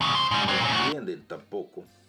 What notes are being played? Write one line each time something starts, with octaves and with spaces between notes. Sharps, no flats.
E2 C#3
C5
G#2 G3
F#3 C4
A#2 C#4
A3 F#4